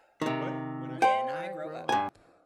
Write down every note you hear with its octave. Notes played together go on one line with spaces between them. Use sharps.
C3 D#3
C5 G5
G2 G#5